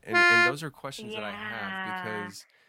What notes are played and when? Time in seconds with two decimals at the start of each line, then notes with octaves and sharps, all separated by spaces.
0.13 F4